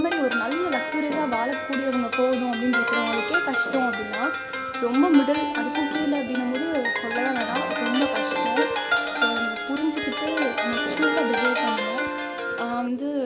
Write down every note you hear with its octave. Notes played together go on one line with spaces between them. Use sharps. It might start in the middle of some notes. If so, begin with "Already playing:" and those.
Already playing: D#6
G4
D#4 F6
C4
D#4
D#4
C4
D#4
C4
C4
C4
C4 D#6
G4
G4
A#3 C6
C6
D4
D6
G#4
D#6
G#4 F6
A#3
A#3
G4
C4
F6
C4
C4
C4
C4
D4
D4
D4
G4
G4
G4
D4
G#4
G#4
A#5
G#4 C6
D4 G#5
G5
D4 D#5
G4 C5
D#5
D4
C5
G4 D5
C5
D4 C5
D4 C5
C5
D4 A#4
C5
G#4 D5
F5
D4
D#5
D4 G5
F5
G#4 F5
G#4
D4
G#4 D#5
G#4 D5
C5
D4 G5
G#4 D#5
D4 D5
G#4
A#4
D4
D4 G5
F5
D4 D#5
D5
F4 C5
D4
F4
A#3
A#3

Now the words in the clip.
மாதிரி ஒரு நல்ல லக்ஸூரியஸாக வாழக்கூடியவங்க போதும் அப்படின்னு இருக்கிறவங்களுக்கே கஷ்டம் அப்படின்னா ரொம்ப மிடில் அதுக்கும் கீழே அப்படின்னும் போது சொல்லவே வேணாம். ரொம்ப கஷ்டம். ஸோ அதை நீங்கள் புரிஞ்சுக்கிட்டு மெச்சூர்டாக பிஹேவ் பண்ணுங்கள் வந்து